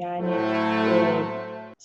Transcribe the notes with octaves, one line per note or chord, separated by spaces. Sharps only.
A2 F#3 A3 C5